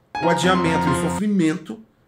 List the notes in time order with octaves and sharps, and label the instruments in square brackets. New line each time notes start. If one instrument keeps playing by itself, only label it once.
[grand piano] G#5
F3 A#5
F2
C6
F3
A#5
F3 C6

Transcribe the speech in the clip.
o adiamento e o sofrimento